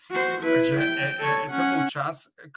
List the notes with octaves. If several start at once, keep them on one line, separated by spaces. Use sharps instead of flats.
F#4 C5
E4 B4
G5
A4 C#5
C#4 F#5